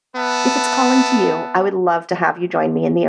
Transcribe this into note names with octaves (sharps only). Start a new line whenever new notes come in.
B3 B4 E5 A5